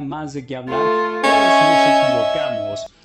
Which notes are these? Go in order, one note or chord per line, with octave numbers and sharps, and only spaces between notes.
A3 F4
C#4 D#5 E5